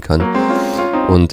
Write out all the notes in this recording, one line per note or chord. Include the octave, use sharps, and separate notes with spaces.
F#3 A#3
G#3 C4
C#4 F4
C#4 F4
C4 D#4